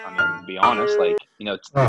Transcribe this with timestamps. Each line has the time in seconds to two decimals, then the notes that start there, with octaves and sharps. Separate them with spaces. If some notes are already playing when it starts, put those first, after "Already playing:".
Already playing: A3
0.18 F6
0.63 G#3 D6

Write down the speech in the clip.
I mean, to be honest, like you know, uh.